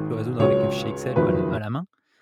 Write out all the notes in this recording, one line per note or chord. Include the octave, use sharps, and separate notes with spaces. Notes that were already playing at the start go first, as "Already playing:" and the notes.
Already playing: G#1 G#2 D#3
C#2 C#3 F#3 C#5
F#1 F2 D#3 F#3 B4